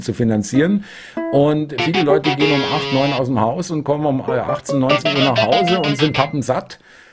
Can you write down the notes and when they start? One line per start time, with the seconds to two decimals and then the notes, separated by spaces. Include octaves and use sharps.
0.55 D#4
1.17 E4
1.79 D3 F4
1.94 C#3 F#4
2.09 G4
2.26 C#3 F#4
2.41 C#3 G#4
4.28 A#4
4.48 D5
4.69 C#5
4.90 C3 D5
5.05 F#3 E5
5.16 F3
5.21 F#3 D#5
5.36 G3 E5
5.52 G#3 F5
5.68 A3
5.84 G#3
5.99 D3
6.15 D3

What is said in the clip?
zu finanzieren. Und viele Leute gehen um acht, neun aus dem Haus und kommen um 18, äh, 19 Uhr nach Hause und sind pappensatt